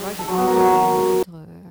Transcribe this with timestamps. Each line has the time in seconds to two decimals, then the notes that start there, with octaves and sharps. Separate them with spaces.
0.19 A4
0.28 F#3
0.38 B3
0.47 A#4
0.56 F#3